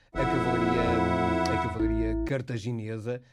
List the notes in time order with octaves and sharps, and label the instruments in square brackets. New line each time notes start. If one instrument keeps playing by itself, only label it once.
[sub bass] F#1 [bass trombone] F2 [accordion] E4 E5 F#5
[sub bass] E2
[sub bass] A1 [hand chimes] E4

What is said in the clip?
a cavalaria, a cavalaria cartaginesa,